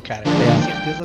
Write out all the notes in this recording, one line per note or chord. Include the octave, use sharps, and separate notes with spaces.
D3 D#3 F3 G#3 A#3 D4
G5